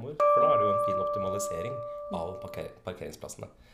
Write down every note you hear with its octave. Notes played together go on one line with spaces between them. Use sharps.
D5 D6